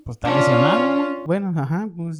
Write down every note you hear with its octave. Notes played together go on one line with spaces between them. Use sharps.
C#4 D4 F4